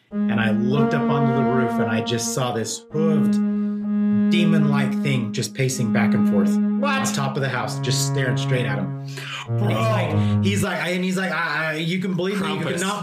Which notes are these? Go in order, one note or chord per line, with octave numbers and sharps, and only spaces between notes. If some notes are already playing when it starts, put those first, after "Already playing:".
G#3
G#3
A#3
G#3
G#3
G#3
C#3
A#2
A#2
G#2